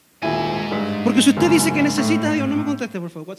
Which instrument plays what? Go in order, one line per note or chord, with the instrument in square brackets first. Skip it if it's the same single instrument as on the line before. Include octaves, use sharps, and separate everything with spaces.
[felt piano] D#1 E4 [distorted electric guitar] G#2 G#5
[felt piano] G2 G#3 B6
F#1 F#2
A2